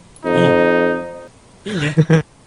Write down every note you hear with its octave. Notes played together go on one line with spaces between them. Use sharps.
F2 D#4